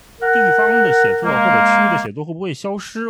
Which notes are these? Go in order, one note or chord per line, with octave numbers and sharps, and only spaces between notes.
A#4 F#5
G#3 A#3